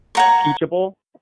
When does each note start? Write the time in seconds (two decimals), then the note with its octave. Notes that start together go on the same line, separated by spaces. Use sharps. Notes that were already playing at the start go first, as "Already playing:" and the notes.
0.15 C#5 F#5 A#5 C#6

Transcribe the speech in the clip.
teachable.